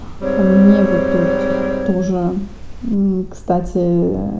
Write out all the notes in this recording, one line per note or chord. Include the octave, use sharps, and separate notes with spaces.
G#2 G3 C4 C#5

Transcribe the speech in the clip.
а мне вот тут тоже, кстати,